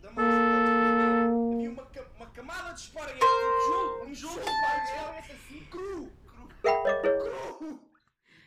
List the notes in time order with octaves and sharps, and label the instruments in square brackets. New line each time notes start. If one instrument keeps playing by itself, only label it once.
[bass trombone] A#3 [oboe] A4
[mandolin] A#4 C5
A5
[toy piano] G#4 A#4 E5 F#5 G5 B5
C#5 D#5 D6
E4 G#4 C#5